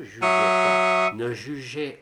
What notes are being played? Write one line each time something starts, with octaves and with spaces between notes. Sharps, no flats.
F#3 E5 C#6 D#6